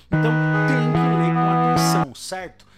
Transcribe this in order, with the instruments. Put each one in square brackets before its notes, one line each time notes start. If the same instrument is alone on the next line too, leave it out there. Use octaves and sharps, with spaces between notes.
[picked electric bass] D#3 [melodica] B4
[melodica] G#4
[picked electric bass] E3 [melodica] B3
[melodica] B3
[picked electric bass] E3 [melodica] C#4